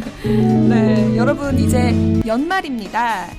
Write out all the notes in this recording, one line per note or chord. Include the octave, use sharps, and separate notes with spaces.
B2 A3 G#4
F#4
D#4
F#4
G#4
B4
E4
F#2 E3 A3 C#4
D#4
D#4
E4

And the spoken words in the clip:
네. 여러분, 이제 연말입니다.